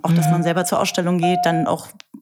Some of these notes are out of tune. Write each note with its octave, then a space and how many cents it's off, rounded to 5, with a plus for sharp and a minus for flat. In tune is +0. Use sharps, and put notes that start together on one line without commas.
F5 +20
F5 +35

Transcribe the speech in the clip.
Auch, dass man selber zur Ausstellung geht, dann auch